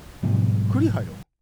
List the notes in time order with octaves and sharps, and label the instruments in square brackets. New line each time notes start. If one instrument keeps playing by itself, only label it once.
[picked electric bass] G#2 B2 F3 G3